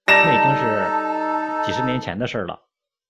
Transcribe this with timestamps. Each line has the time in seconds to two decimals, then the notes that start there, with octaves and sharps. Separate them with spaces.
0.08 G3 D#4 A4 A5 A#5 A#6 E7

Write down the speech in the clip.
那已经是。几十年前的事儿了，